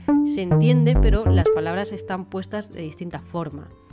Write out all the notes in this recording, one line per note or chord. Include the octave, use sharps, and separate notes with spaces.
D4
D#3
G1
F#2
A4